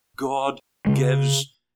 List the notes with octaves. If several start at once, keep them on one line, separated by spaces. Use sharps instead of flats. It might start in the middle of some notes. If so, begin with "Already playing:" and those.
C#3 G#3